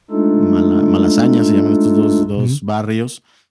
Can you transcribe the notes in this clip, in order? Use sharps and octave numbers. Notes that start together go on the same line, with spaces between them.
G#3 A3 D4 D#4 F4 A4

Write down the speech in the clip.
Malasaña, se llaman estos dos, dos barrios.